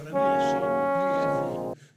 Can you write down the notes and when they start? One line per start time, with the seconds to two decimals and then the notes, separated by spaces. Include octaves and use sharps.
0.13 D#2 C#3 F#3 A#3 C#4
0.60 C#4
1.08 A#1 A#2 G#3 C4